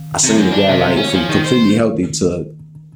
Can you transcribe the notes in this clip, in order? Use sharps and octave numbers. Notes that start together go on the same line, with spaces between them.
C3
F#2
D4
C3
C#4
F3
D#3
C5